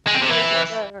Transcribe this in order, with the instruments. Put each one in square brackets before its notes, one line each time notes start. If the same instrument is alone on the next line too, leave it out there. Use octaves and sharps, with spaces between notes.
[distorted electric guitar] G#3
C4
C3
E3